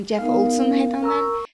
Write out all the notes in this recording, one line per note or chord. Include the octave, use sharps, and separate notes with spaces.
B3 D#4 A#4 F5
A#4 A#5 C#6 E6